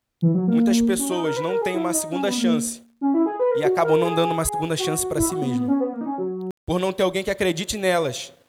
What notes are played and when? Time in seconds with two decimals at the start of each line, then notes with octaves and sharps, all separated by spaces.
0.22 E3
0.34 F#3
0.48 A#3
0.99 C#4
1.10 D#4
1.24 A#4
1.36 B4
1.49 A#4
1.61 G#4
1.74 E4
1.93 D#4
2.12 C#4
2.25 B3
2.38 A#3
3.01 C#4
3.14 E4
3.26 G#4
3.39 B4
3.51 A#4
3.64 F#4
3.84 A#4
4.03 G#4
4.79 F#4
5.17 E4
5.29 F#4
5.42 B3
5.55 B3
5.68 C#4
5.80 B3
5.93 A#3
6.01 D#4
6.06 C#4
6.18 F#3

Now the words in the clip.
Muitas pessoas não têm uma segunda chance e acabam não dando uma segunda chance para si mesma. Por não ter alguém que acredite nelas,